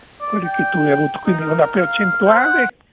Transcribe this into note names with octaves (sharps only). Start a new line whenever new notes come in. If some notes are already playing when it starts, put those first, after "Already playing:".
D5
G5
D#4
A#4
F5
C5
F#5